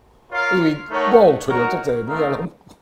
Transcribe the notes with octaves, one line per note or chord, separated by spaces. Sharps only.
F4 A#4 C#5 F5
A3 D#4 A#4 C#5 F#5
D#4 F#4 A#4 C#5 F#5
A3 C4 D#4 A#4 F5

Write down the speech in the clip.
因为我有找到足侪物啊，拢